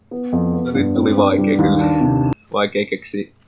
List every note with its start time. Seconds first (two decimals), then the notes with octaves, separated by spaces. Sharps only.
0.11 B3
0.33 F2
0.53 B3
0.75 G2
0.95 C4
1.18 G2
1.38 G3
1.58 D#2
1.80 D4
2.01 C3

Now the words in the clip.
No nyt tuli vaikea kyllä. Vaikea keksiä